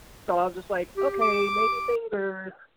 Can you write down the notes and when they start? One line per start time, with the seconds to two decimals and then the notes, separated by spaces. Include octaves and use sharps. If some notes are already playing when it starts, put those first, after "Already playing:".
0.97 G4
1.21 D6